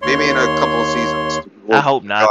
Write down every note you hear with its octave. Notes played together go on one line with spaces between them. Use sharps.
D#2 C#5 C6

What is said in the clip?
Maybe in a couple of seasons. I We'll- hope not.